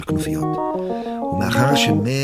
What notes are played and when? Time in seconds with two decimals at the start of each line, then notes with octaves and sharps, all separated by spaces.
0.09 D#3
0.26 D#3
0.42 F#4
0.58 D#4
0.74 F#3
0.90 A#3
1.06 A#3
1.22 C#4
1.38 A#2
1.55 C#4
1.71 A#3
1.88 D#3